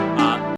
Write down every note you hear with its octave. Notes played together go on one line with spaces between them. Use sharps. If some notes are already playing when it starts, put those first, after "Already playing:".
Already playing: A2 E3 G3 E4
D4